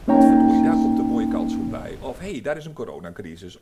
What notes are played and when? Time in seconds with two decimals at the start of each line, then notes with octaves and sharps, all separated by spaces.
0.08 A#3 C#4 D#4 C#5 G5 A#5